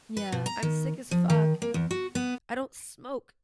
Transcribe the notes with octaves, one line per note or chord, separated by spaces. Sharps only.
B4
B2
A#5
D#3
F3
D#3
A#3
E2
F#4
B3